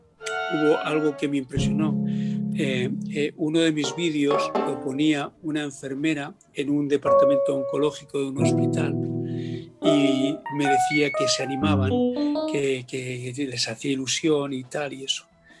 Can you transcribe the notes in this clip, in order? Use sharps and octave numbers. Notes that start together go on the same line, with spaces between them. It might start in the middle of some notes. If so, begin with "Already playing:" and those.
A4 E5 F#5 F6
C#4
C#3 F3 G#3
A#4
D#3 C#5
D3 C4 A4
C#5 C#6
A#2 D#3 F3 B3 E4 F#4
D4 G4 D#5 E5
A#5
F#5
C#7
D#5
G5
G2
B3
D4
D#4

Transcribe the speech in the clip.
hubo algo que me impresionó. Eh, uno de mis vídeos lo ponía una enfermera en un departamento oncológico de un hospital y me decía que se animaban, que, les hacía ilusión y tal y eso.